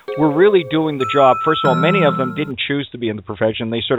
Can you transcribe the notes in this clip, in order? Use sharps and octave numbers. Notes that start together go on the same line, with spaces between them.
G#4 C5
E6 D#7
E3 G3 F6